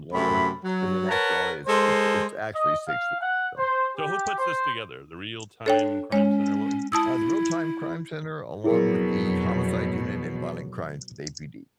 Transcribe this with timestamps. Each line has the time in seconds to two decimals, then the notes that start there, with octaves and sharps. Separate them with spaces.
0.12 F#2 C3 A3 B5
0.63 F#3
1.08 A#4 B4 C#5 F#5 A5 A#5
1.66 G#3 A4 A#4 C5
2.55 D#5
2.88 F5
3.21 F#5
3.57 C5
3.97 G4
4.38 C5
5.66 D4 A4 C#5 G5
6.12 G#3 C#4 C#5
6.92 E4 A5 D#6 E6
8.64 F2 B2 F#3 E4 G#4 A#4